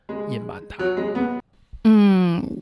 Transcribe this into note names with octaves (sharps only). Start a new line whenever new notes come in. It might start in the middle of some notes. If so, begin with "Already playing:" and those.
G#3
F#3
G#3
B3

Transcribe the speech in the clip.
隐瞒他。嗯，